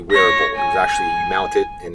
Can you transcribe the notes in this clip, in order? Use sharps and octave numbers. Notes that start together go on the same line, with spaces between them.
C#5 A#6
G#5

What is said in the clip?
wearable. It was actually you mount it and